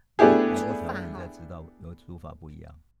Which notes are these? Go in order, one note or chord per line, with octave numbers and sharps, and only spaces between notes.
A3 B3 D4 E4 G4 G#4